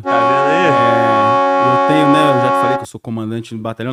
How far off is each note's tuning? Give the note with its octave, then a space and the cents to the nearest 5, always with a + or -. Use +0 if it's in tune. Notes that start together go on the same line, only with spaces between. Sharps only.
C#4 +0 F#4 +0